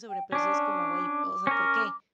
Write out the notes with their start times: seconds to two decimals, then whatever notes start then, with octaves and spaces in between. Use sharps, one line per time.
0.09 G5
0.32 C#4 D4 D6
1.47 C#4 A#4